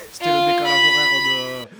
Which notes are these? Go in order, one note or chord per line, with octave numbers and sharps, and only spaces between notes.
F4
B5